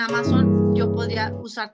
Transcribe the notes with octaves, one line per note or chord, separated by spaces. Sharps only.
C#3
G2 E3 G3 A#3